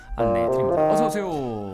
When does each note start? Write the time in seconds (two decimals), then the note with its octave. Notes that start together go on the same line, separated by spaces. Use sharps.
0.19 A#2
0.48 C3
0.70 F3
0.77 D#3